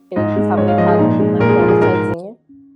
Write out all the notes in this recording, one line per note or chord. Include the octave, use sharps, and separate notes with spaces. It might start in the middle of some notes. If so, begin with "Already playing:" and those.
G#2 D#5
G#3
G#2 C#5
F5
F3 D#5
G#4
A#2 D#4
G#3
A#2 A#4
G#4
F3 F4
G#4
G#2 A#4